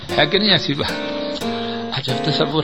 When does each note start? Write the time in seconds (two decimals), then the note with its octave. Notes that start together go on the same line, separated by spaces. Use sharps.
0.09 F4 F#4 C#5 D5
0.88 D#3 G3 A3 C4 D4 D#4
1.41 A2 G#3 A#3 G4
2.08 D3 A3 A#3 C4 G#4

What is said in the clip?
ہے کہ نہیں ایسی بات؟ عجب تصور